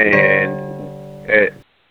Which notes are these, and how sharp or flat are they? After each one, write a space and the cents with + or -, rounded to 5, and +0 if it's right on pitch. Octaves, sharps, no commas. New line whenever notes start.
D3 -15 G3 -20 C#5 -45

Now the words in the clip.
and at,